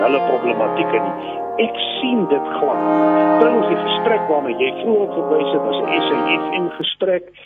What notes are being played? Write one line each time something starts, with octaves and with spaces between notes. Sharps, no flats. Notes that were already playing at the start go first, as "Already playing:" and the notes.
Already playing: F3 A#3 F4
C#3 F3 G#3 D#4
G2 G3 A#3 C#4 F4
D#3 A#3 D#4 G4 A#4
F3 G#3 D#4
C3 F3 G#3
G#2 D#3 G#3 C4 F4
F3 G#3 C#4 G#4
F2 D#3 A#3 D#4 G4